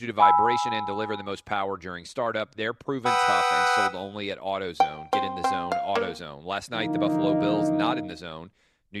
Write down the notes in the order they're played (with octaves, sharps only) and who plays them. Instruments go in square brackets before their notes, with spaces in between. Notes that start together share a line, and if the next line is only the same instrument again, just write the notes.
[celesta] G#5 B5 E6
[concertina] B4 F#5 G5 B5 D#6 E6
[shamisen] G5
C4
C4
F5
A#3
[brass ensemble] D3 E3 F3 A#3 D#4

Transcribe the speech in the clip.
due to vibration and deliver the most power during startup. They're proven tough and sold only at AutoZone. Get in the zone, AutoZone. Last night, the Buffalo Bills not in the zone. New